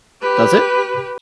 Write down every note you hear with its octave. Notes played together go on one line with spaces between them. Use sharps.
G4 B4